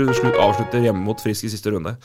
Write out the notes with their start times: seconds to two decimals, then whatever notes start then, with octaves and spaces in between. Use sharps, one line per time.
0.08 A#4
0.16 F#4
0.25 A#4
0.34 C#5
0.42 G#5